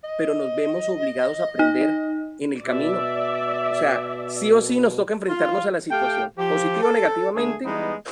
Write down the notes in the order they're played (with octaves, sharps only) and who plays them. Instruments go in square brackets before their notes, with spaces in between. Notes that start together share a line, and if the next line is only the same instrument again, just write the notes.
[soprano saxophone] D#5
[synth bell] D#4
[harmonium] B2 [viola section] D5 E5
[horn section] F4
A3 G4 F5 G5
F3 G4
A4
D3 A3 G#4
E3 G3 G#3 B3 D#4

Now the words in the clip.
pero nos vemos obligados a aprender en el camino. O sea, sí o sí nos toca enfrentarnos a la situación, positivo o negativamente,